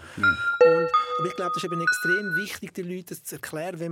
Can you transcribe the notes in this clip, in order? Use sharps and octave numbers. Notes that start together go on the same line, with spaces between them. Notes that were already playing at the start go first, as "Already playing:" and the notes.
F6
B4
D#6
F#6